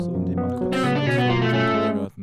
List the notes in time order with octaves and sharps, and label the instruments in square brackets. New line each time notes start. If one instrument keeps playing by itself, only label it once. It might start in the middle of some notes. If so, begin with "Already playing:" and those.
Already playing: [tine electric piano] F3
F#2
B3
F#3
[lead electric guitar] C4
[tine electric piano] C#3 [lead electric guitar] B3
[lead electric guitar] D4
[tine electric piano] B2 [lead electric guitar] C#4
[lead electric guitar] B3
[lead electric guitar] A#3 [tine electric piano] F4
[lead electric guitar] A3
[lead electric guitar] A3 [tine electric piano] C#4
[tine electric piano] G#3